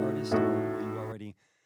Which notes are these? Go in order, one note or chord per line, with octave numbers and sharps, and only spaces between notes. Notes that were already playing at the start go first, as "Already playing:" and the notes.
Already playing: A2 A3 D#4 F#4
A2 A3 D#4 F#4